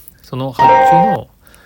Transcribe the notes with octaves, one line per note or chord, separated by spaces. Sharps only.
C5 G5 A#5